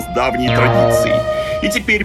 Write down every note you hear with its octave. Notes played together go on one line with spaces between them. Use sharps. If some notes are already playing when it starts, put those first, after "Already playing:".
Already playing: F5
A#2 D#5
D#5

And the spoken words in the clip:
с давней традицией. И теперь